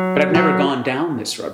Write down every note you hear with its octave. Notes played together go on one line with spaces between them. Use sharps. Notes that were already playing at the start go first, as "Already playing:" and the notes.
Already playing: F#3
F#3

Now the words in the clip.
But I've never gone down this road.